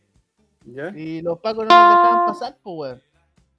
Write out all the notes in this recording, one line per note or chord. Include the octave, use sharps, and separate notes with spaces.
F4